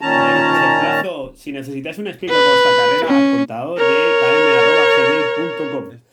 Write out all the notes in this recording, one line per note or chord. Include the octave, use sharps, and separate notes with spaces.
A#2 D#3 C#4 A5 A#5
B4
C#4
A#4 C#5